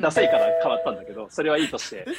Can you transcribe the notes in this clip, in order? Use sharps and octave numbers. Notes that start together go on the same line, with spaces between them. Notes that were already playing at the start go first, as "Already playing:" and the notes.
B4 E5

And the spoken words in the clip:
ダサいから変わったんだけど、それはいいとして。